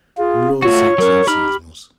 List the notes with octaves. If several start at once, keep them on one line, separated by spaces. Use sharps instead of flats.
F4 G#4
A3 F4 F#4 C#5
F#3 C#4 A#4
D#4 G4 B5 F6